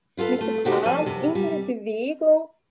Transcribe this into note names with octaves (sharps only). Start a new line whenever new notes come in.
E4 F4 G#4 A4 B4
A3
C3 D#4 F#4 G4 A4 D5
F3 D5 G#5 A5
F#2 C3
G3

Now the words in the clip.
mit dem Arm in die Bewegung